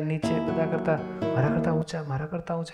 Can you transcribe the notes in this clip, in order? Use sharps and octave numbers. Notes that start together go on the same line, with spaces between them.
D#2 E4
F#3
D#2
F#3
D#3 E4
D#2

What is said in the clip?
નીચે બધા કરતાં મારા કરતાં ઊંચા મારા કરતાં ઊંચા.